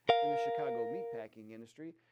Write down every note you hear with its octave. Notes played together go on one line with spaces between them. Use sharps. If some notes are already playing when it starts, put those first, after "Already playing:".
A#4 F5